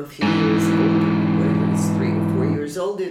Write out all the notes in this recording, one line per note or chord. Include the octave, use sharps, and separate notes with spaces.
G#2 E3